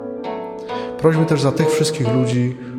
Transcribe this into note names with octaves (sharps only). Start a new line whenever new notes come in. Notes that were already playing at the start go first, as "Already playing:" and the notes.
Already playing: A2 B3 C#4
F#3 A3
A2 B3
F#3 A3
D#3
A3